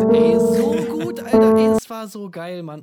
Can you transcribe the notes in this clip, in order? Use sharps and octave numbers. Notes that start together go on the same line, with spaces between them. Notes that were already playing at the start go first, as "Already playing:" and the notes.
Already playing: G3 A3
A#3
A3